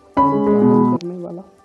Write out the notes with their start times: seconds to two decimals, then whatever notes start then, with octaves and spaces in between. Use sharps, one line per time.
0.17 C#4 B5
0.32 G#3
0.46 G#3
0.62 B2